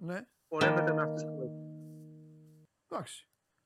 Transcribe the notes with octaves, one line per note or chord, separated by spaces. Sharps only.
D#3 A#3 B4 G5 A5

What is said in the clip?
Ναι, Πορεύεται με αυτού που έχει. εντάξει.